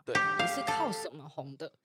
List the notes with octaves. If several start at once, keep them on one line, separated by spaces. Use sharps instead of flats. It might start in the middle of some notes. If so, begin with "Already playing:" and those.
G4
F5
A4